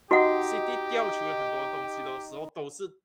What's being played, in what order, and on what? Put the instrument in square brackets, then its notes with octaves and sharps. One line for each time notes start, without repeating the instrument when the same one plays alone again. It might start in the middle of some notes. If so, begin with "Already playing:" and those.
[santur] D#4 [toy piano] F#4 F#5 [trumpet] G4